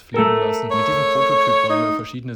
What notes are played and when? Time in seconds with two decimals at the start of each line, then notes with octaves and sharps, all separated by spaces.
0.14 A3 A4 A#4
0.71 C#5
1.70 D#4